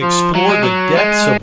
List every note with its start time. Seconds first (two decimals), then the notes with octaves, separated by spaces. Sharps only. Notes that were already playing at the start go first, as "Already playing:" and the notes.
Already playing: F3
0.35 F#3
0.49 G#3
0.63 F#3
0.97 G#3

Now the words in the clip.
explore the depths of